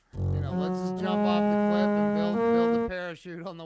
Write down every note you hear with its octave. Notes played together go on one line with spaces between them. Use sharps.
F#1
F#3
G#3
A#3